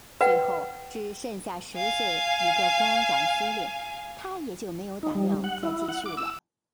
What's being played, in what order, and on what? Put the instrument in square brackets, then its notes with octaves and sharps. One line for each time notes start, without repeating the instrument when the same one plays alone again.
[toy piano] B4 F#5 G5
[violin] F5 G#5
[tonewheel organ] D#4
G3
F#5
E4
F#5
D6
E6